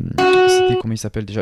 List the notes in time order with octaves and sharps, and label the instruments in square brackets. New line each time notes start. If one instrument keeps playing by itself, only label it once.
[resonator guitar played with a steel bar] F#4